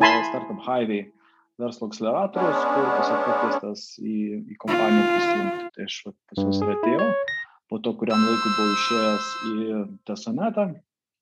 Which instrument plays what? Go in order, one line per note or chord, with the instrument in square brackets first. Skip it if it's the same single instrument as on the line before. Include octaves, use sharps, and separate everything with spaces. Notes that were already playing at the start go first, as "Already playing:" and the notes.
[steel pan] E4 G#5 A5 B5 C6
[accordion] G#3 B3 C#4 D4
[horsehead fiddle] F4
[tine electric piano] G2
G#4
E4
C#5
A#6
[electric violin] C5 E6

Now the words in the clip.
Startup Highway verslo akceleratoriaus buvau tiesiog pakviestas į, į kompaniją prisijungti. Tai aš va, pas juos ir atėjau, po to kuriam laikui buvau išėjęs į Tesonetą